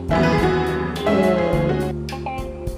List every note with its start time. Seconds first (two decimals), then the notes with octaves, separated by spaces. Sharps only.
0.11 F#1 F#2 E3 B3 E4
0.23 B4
0.32 G#4
0.43 F#4
1.06 G#2 G#3 C#4 E5
1.38 G#4
1.69 F#4